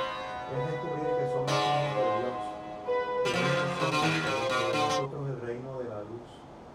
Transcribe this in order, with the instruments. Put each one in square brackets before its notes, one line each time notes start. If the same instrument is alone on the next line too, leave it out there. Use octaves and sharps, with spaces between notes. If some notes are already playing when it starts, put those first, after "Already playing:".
Already playing: [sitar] B2 B3 [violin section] C5
[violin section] B4
B4
[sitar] G#2 G#3 [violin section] D5
[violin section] C5
B4
[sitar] G3
[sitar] F2 F3 [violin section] C5
[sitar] D#3
D3
D#2 D#3
[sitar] C3 [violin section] C5
[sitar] B2
D3
C4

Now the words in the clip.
es descubrir que somos hijos de Dios, que niños somos, que dentro de nosotros el reino de la luz,